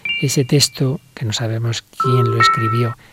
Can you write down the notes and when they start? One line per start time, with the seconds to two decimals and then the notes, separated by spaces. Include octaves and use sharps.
0.05 D7 F7
2.00 G4 E6
2.40 E6 A#6 C#7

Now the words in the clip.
ese texto, que no sabemos quién lo escribió,